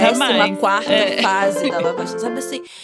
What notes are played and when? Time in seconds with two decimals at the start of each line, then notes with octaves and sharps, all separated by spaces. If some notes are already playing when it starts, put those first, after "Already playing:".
Already playing: G3 D4
0.11 E5
0.30 G3 D4
0.86 G3 B3 D4
1.42 F3 A3 D4 D5
1.56 C5
1.70 C5
1.84 B4
1.97 F3 A3 C4 A4
2.26 F4